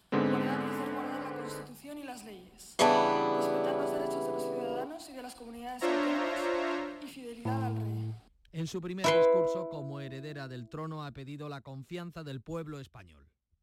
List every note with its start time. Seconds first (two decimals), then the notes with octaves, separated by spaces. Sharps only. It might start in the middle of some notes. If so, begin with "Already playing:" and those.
0.12 G#2 D3 G#3 B3 C4
2.79 C#3 E3 G3 B3 D4 E4
5.81 D4 F4 C5 C#5 E5 A#5
7.45 A2
9.04 E4 B4 C6